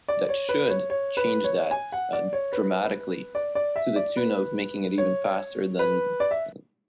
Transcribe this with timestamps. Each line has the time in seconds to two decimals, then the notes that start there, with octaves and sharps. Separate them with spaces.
0.08 D5
0.29 C#5
0.49 B4
0.70 C#5
0.90 C#5
1.17 B4
1.44 C#5
1.71 G#5
1.92 F#5
2.13 D5
2.33 C#5
2.53 B4
3.35 D5
3.55 D5
3.76 E5
3.96 D5
4.17 B4
4.98 C#5
5.79 B4
6.20 D5
6.31 E5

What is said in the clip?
that should change that uh, dramatically to the tune of making it even faster than uh,